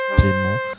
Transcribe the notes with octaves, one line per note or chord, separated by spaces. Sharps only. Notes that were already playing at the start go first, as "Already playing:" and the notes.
Already playing: C5
G3 D4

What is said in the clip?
pleinement